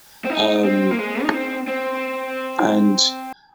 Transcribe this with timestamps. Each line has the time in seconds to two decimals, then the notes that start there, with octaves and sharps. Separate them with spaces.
0.25 C4
0.30 D#4
0.64 C4
0.91 A#3
0.99 G#3
1.23 D#4
1.34 C4
1.68 C4